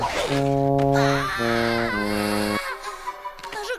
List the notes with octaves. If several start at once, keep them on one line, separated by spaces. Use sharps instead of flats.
C#3
A#2
G#2